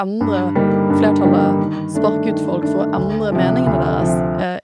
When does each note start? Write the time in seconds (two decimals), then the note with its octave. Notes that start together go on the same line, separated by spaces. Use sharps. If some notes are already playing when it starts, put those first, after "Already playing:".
0.21 G2
0.55 D3 G3 A#3 D#4
0.90 G2
1.24 D3 G3 A#3 D#4
1.59 D#3
1.94 A3 D4
2.28 D#3
2.63 A3 D4
2.97 D2
3.32 C3 F3
3.67 D2
4.01 C3 F3